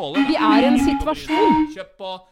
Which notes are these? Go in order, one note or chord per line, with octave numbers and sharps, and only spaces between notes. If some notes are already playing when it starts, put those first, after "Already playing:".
C#4
D#4
C#4
B3
C#4
D#4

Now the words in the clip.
Vi er i en situasjon. Kjøp på,